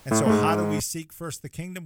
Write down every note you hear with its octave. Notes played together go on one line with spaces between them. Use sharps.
A2 A3
A3
G#2 G#3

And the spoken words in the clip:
And so, how do we seek first the kingdom?